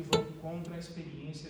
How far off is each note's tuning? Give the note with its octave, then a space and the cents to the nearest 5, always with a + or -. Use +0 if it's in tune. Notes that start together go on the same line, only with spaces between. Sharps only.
A4 +5